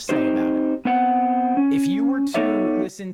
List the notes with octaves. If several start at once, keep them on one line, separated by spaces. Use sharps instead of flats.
C4 D#4 G4 C5
B3 C4 F#5
C#4
B3 D#4 A4 C#5 D5 E5